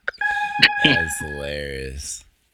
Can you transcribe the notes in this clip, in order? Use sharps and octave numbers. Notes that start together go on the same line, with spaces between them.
G#5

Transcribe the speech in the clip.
That's hilarious.